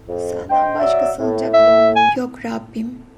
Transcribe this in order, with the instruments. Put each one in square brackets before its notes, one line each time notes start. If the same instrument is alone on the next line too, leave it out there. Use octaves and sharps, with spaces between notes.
[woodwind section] F2
C5 D#5 G5
F#3 D5 E5
A2
[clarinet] E5
G#5